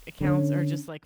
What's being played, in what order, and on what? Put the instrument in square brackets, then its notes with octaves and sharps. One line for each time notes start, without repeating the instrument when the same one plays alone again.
[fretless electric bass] D3 C#4